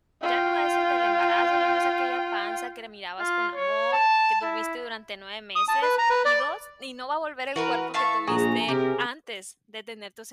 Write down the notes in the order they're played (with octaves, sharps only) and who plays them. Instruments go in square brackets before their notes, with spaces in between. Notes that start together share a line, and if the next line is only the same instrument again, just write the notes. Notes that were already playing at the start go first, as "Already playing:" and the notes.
[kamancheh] F4 G5
[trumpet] F4
C#5
A5
E4
[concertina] D#6
A5
B4
A#5
B4
D5
[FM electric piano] E3 [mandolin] F#4 A#4 B4
[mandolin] E5 F5 A5 [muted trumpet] C#6
[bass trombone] A#1 [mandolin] F#4 [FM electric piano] G#4 [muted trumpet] A#5
[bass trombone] C3 [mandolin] G4 [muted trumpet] A#4